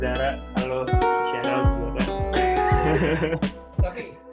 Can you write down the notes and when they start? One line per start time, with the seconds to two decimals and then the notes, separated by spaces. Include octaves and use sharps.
0.15 E5
0.87 F#4
1.02 A#4
1.44 C#4
2.08 G3
2.36 F#4
2.56 G#4